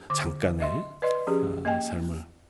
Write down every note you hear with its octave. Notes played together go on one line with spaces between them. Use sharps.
D3 D6
D#5 E5 C6
B4 D5 D#5 C6
F3 C#4 G4 G#4
A#3 D#5 G5 G#5